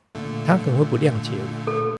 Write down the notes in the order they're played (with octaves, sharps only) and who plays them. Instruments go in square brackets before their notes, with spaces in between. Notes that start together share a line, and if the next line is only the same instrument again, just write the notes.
[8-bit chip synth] A#2 D3 A3
[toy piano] A4